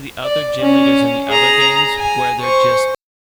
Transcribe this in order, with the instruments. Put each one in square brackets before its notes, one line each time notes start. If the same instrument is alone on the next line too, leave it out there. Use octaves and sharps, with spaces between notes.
[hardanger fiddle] D5
C#4
G#4 A#5
G#5
C5 C#6